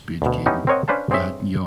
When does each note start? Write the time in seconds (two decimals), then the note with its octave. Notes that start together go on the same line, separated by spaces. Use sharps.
0.22 D2 B2
0.46 B3 C#4 D#4 E4 G4
0.67 C4 A#4 C#5 D#5 F#5
0.88 C#4 D4 B4 C5 F5 A5
1.10 G2 C4 G#4 C#5 E5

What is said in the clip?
Bild geben. Wir hatten hier